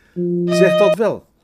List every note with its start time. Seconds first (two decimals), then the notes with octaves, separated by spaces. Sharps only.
0.16 F3
0.48 D#5